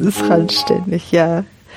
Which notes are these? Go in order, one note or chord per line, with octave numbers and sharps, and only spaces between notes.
G#2 G#4 C#5 F#5 A#5
C#5 F5 G#5 C#6